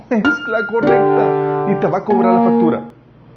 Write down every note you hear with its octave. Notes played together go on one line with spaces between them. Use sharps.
F6
D3 D4 G4
A#3 G#5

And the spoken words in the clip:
es la correcta y te va a cobrar la factura.